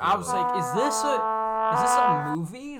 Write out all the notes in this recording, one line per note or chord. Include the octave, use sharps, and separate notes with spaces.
B3
A3
B3